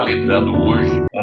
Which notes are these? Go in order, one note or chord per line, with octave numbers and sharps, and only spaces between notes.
F#1 F#4
F#1
E4
F#1
E2 D4
D3 E4
F#4
F#4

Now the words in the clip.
lidando hoje com